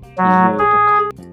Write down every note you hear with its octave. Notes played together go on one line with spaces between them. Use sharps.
F#3
G#4